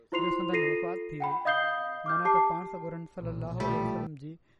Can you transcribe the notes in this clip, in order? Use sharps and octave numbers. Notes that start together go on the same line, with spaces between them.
E4 F4 C5 C6 C7 F7
F4 A4 A#6 C7 D#7
F#5 G5 B5
D#5 F5 D#6 G6 C7 G7
D6 F6 G6
G4 A5 D6 C7
B1 A#2
F3 G3 A3